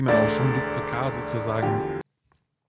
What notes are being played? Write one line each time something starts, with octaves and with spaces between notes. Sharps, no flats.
E1 D2 D3 A3 D5
E2 D3 F3 G4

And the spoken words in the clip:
man auch Jean-Luc Picard sozusagen